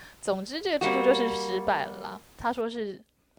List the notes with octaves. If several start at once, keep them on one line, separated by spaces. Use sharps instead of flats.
G3 A#3 F#4